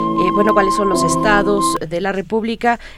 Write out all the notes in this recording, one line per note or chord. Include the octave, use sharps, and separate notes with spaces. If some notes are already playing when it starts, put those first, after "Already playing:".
Already playing: E3 A3 C#4 E4 C6
E3 C4 E4
C6